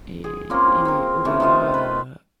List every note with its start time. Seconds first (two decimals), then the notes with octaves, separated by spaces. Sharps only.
0.24 G#4
0.50 A#3 C4 C#4 F4
0.85 C4 A#4
1.25 C3 E3 A3 C#4
1.40 D#3 A3 F4 D#5
1.74 B4 C5